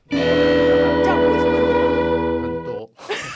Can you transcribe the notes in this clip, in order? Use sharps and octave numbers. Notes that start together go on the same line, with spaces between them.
E2 C#4 D4 B4 D5 E5